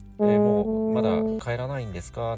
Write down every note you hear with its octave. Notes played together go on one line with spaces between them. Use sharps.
G#3
A3